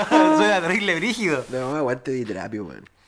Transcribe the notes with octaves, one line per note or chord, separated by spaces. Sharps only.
D#4